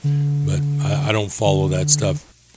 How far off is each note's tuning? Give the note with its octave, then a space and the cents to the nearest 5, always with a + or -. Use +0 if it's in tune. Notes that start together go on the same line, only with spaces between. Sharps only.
D3 -35
D3 +10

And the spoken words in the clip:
But I, I don't follow that stuff.